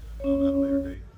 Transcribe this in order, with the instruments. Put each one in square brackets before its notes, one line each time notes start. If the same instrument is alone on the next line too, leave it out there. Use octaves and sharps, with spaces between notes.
[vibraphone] C#4 C#5